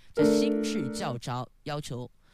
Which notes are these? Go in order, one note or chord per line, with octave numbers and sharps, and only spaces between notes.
A3 D4 A#4